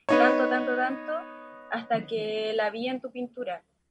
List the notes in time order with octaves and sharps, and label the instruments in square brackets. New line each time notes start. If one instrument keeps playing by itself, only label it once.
[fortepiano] B3 D#4 C#5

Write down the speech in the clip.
tanto, tanto, tanto, hasta que la vi en tu pintura.